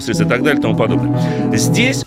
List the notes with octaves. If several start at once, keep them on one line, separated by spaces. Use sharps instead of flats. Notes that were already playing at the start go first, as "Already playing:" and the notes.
Already playing: C#3
E3
B3 D4
B2 E3
B2 B3 D4
B2 E3
D3
D3 G#3 B3
B2
C#3 E3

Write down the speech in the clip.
средства и так далее и тому подобное. Здесь,